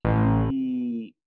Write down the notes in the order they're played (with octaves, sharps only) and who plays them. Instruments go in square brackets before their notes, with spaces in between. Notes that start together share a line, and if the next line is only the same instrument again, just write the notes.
[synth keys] A1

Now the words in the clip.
e,